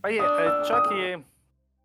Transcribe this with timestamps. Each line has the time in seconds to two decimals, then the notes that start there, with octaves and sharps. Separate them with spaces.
0.19 D4 D#6
0.46 E6
0.73 D#6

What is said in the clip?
Pa je, e, čak je,